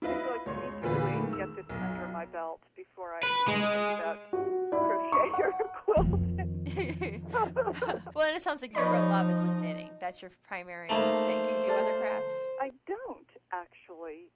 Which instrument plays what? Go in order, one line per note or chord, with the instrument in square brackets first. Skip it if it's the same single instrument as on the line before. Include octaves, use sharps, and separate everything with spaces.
[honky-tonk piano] E4 F4 B4 D#5
C#2 C#5 C6
E2 A#2 D3 B4
D#3 G#3 A3
E6
B1
[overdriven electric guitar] B4
G#3
[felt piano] F#4
E4 D5
C#6
F#5
[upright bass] F2 D#3
[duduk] F3 [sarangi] D#4 [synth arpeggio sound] C#5 D5 B5
[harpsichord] A3 A#3 [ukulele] D#4 A5 B5 [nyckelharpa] C5
[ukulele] A4 A#4 D5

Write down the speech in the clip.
I feel like I need to really get this under my belt before I even think about crochet or quilting. well, and it sounds like your real love is with knitting. That's your primary thing. Do you do other crafts? I don't actually.